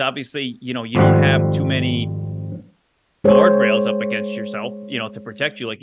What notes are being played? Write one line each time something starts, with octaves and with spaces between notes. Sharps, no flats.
G#1 F2 F3 G3 F#5
G#3 G#4 C5 C#5